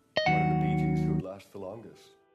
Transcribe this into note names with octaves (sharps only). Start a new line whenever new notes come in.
D#5
D#2 D#3 F#3 F#5